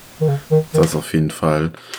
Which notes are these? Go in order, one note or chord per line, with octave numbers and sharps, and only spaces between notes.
D#3
C#3
D#3
D#3